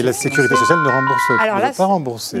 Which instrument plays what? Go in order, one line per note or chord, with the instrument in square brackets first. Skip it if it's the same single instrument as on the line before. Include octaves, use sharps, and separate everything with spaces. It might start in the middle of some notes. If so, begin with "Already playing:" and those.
[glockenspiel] D7
F#6
C6
F6
A#6
B5
B6
F6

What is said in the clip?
Et la sécurité sociale ne rembourse Alors, pas rembourser.